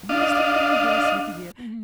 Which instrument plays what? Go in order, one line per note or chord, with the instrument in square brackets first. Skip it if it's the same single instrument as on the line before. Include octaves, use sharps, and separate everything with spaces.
[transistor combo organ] D4 D#5 F5